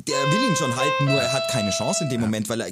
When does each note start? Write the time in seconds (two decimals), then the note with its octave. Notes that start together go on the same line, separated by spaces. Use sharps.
0.11 C5
0.76 C5
1.08 E5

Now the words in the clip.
der will ihn schon halten, nur er hat keine Chance in dem Moment, weil er